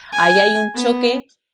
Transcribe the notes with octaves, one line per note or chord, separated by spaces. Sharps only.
G#5
B3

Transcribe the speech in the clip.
ahí hay un choque